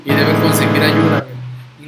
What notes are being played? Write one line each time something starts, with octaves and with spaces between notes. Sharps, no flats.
A2 D3 E3 G#3 B3 D#4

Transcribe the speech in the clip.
Y debe conseguir ayuda, güey.